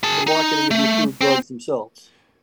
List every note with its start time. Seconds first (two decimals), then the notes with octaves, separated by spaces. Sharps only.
0.04 G#4 A5
0.27 D#4
0.71 A3
1.21 C4